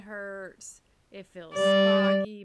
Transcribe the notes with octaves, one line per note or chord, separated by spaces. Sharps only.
G3 D5